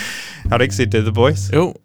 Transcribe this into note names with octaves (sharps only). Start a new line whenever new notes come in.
G2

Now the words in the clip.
har du ikke set The, The Boys? Jo.